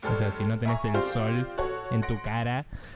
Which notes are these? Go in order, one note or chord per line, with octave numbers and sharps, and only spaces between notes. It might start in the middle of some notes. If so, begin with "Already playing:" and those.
F1 A2 G3 A4 C5 F6
E5 G#5 A#5 C#6
C4 F4 G4 C5 D5 F5
F#4 A4 C#5
F#5 C6 A#6 D7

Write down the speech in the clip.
O sea, si no tenés el sol en tu cara,